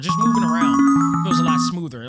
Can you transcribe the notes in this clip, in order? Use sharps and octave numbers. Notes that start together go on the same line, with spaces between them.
E3 C#6
C#6
A#3
B5
A#3 C#6
C#4 D#6
C#6
C#4
D#6
E3 E6
E3 E6
B3 D#6
B3 C#6